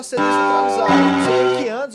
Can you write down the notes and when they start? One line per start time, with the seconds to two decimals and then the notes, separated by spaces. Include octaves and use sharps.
0.17 G2
0.88 F2
1.24 B2